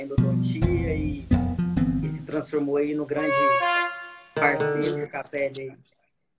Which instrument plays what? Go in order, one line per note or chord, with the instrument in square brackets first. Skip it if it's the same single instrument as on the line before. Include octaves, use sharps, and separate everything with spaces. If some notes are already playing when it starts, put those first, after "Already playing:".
[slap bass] B2 F3 G3
F1 A#1 F2 E3
D#1 G#1 F2 B3
F3
G1 E3 B3 C4
D#3
[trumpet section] C#5
F4
[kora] D#3
D3